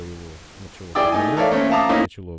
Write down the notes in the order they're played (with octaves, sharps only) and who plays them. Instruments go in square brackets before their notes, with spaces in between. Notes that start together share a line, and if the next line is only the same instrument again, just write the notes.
[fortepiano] E4 G#4 D5 G5 D6 E6
A3 D#4 G#5
A4 A#4 C#5 D5 E5 F5
A3 A#3 C4 C#4
E5 F5 A5 A#5 D6 D#6
A3 A#3 C4 C#4 D#4 E4